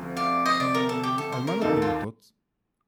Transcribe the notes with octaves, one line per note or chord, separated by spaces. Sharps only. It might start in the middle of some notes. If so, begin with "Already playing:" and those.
Already playing: D2 C3 F3
D5 F5
C5 D#5
D5
A#4
A4
G4
A4
C5
A#4
D#2 D#3 A#3 D#4 A4
F4